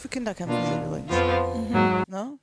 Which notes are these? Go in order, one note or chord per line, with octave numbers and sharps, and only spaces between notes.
B2 A#3 D4 F4
F2 F3 B3 F4
G#2 F#3